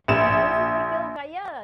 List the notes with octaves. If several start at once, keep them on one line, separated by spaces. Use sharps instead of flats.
A#1 E7